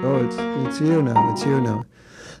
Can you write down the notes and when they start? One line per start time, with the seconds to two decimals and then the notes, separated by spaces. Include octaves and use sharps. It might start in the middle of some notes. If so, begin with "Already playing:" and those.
Already playing: F#3
0.14 A#3
0.38 A#3
0.65 C#4
0.90 G3
1.15 G3 A#5
1.41 A#3